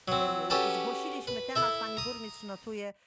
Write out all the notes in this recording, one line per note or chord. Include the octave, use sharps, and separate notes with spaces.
F#3 C4
C#4 F#4 G4 A4 B4 A5
B4
E4 A4 E5
A#5 D#6